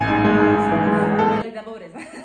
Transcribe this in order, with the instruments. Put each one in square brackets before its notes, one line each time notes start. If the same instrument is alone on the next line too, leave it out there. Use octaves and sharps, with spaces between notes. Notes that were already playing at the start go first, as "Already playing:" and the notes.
Already playing: [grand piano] A1 G#5
G#2
G#3
G#2
G#2
E3
G#3
G#3
A4